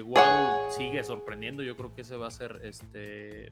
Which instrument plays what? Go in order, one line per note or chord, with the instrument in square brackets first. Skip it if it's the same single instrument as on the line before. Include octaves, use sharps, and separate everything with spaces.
[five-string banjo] G#4 C#5 F#5